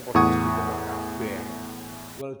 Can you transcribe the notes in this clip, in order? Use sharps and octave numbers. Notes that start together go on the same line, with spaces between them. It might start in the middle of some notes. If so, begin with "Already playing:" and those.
E2 A2 F#5 C#6 D#6 G#6